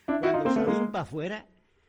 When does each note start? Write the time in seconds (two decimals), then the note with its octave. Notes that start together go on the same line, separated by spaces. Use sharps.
0.08 D4 E4
0.23 E4 F#4
0.33 D#4 F4
0.45 A#3 C4
0.56 A3 B3
0.67 G#3 A#3